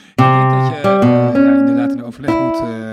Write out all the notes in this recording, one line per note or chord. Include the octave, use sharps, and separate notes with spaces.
C3
G3
B2
C#4
E4